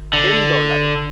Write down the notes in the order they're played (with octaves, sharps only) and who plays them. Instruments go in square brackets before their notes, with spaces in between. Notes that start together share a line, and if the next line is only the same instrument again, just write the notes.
[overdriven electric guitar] D3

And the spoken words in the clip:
en dólares,